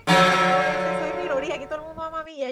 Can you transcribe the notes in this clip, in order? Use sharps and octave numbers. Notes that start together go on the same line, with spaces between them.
D3 F3 F#3